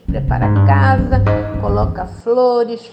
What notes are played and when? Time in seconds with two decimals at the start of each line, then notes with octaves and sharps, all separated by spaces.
0.08 D#3
0.14 C#3
0.28 B2
0.42 G#2
0.55 G2
0.98 E2
1.12 G2
1.26 G#2
1.54 G2
1.68 G2
1.82 E2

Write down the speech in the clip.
prepara a casa, coloca flores,